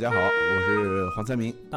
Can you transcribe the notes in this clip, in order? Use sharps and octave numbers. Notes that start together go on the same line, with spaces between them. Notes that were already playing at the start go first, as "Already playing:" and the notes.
A#4
D#6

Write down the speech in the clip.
大家好，我是黄三明，